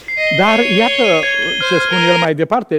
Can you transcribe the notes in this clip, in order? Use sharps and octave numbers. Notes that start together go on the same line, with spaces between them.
C7
D#5
G7
C#5 D#7
D#7
G7
D#7
G#6
G7
C5 F6
F6
A#4
D#7